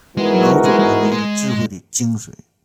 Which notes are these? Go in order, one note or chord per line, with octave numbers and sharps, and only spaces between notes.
G#2 E3 G#3 B3 F#4 A#4
F#3
G#3
G#3
G#3